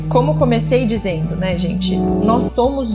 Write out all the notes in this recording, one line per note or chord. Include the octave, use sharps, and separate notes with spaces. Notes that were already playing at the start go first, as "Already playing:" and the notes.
Already playing: D#3
D#3
E3
F#3
G#2 E3 A3 C#4 F#4